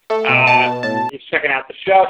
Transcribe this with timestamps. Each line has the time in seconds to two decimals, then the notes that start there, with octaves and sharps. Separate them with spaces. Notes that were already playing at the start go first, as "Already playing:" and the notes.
0.10 A3 A4
0.29 B2
0.46 B2 A5
0.66 B2
0.83 A2 A5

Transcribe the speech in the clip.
Uh, he's checking out the show.